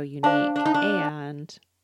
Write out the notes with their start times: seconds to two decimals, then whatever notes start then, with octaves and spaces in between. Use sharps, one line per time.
0.23 D4 C5 F5 A5
0.56 D4
0.66 D#4
0.74 D4